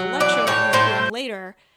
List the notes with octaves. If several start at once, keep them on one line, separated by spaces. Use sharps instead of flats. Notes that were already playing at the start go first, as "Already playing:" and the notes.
Already playing: F#3
E3 D5
A2 C#5
A2 C5